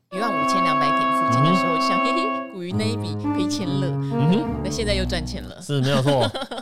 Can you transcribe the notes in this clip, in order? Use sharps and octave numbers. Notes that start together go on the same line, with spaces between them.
C4 E4 C#5
G#2
D4
C#3
A#3
D2
B1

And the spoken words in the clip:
一万五千两百点附近的时候，就想嘿嘿，古鱼那一笔赔钱了，嗯哼，那现在又赚钱了，是没有错，